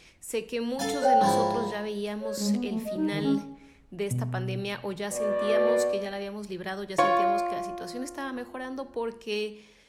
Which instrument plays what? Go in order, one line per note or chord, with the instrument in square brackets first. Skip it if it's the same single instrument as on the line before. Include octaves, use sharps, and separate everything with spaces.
[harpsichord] A4 F5 G#5
[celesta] C5 C#5 G5
[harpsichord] G#2 F3 E4
[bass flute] C#5
G#3
B3
A3
D#5
D#4
D#3
C#4
[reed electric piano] B2
[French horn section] B2 D5
[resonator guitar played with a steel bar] F4 [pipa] C#5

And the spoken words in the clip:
Sé que muchos de nosotros ya veíamos el final de esta pandemia o ya sentíamos que ya la habíamos librado, ya sentíamos que la situación estaba mejorando porque